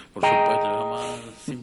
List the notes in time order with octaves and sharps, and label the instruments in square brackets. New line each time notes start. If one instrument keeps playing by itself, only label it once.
[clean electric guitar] G#4 D#5 G5 A#5